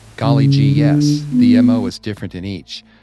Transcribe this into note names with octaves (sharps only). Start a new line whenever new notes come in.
C#3
D3
B3